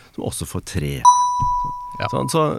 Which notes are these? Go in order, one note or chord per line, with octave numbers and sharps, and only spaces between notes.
B5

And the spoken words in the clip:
som også får 3. Så, Ja. sånn, så,